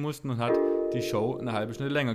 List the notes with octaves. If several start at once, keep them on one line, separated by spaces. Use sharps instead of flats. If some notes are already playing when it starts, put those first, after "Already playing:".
D4 F4 G4 A4 A#4 D#5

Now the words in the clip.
mussten und hat die Show eine halbe Stunde länger